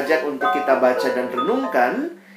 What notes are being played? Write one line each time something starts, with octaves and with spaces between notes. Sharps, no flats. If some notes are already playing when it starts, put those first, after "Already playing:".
F#4
C#5 E5 F#5 G5 C6 D#6
F4 D#5 A5
A#4 C5 A5 B5
E4 D#6
D#5 E5 A5 C6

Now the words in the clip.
ajak untuk kita baca dan renungkan